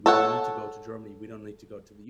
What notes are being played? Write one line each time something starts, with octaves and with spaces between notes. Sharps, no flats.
A4 C#5 F#5